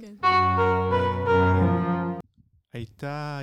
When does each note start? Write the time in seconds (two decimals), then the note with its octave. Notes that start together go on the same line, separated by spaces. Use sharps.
0.22 F#2 F#4
0.58 A#4
0.92 B4
1.26 F#2 A#4
1.61 F3